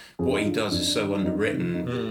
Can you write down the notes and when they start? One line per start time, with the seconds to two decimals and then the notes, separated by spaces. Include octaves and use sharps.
0.19 F2 G#4
0.29 D4
0.38 D#4
0.45 D3 F4
0.71 F2 D4
0.79 D#4
0.87 D4
0.95 D#3 D#4
1.03 D4
1.10 D#4
1.19 D4
1.23 F2 D#4
1.34 D4
1.49 C3 D#3
1.74 F2 D#4
1.93 G4